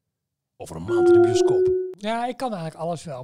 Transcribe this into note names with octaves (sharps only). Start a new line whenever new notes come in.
F4
F#5
F4
F5
F#4